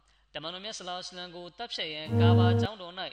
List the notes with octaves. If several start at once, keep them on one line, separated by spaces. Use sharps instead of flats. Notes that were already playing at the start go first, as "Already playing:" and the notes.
G#2 A#3